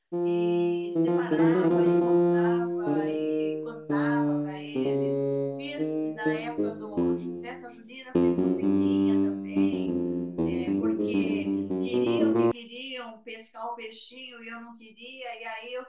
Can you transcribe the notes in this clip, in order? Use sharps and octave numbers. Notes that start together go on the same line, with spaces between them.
F3
E3
F3
D#3
E3
F#3
E3
F3
F3
F3
D3
D#3
D3
C3
C#3
D#3
D#3
G#2
F2
F2
F#2
G2
G2
F#2
F2
E2
F2
G2
A2
G#2
G2
F#2
G2
G2
F#2
B2
A#2
A2
A#2